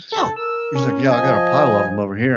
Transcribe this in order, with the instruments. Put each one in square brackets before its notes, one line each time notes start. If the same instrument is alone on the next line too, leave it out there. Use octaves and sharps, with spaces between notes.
[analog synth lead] A4
[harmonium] A#4 [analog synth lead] E6
[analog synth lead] C#4
[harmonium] F3 D#5 [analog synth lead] G#5